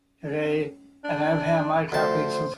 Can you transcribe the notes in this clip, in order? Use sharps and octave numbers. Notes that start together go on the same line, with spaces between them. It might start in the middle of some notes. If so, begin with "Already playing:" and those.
D4
D2 F3 C5 A5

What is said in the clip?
today. And I've had my copy since